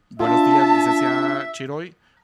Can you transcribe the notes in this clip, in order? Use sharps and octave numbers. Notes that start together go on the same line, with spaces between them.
D4 F4 E5 A5